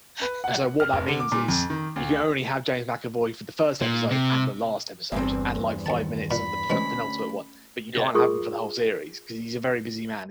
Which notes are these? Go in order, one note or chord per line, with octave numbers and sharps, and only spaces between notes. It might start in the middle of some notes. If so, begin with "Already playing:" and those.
B4
F#5
F6
F1
D3
D6
A#2
F2
D#3
D2
A#2
C3
G1 E2 G2 C4
D#2 D#3 A5
A#2 B5
D2 E3 G#3 C4 C#4
F4 G#4 A#4 C6 C#6 D#6